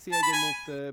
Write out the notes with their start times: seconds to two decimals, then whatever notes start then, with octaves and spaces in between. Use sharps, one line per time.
0.12 A5
0.22 B5
0.33 G#5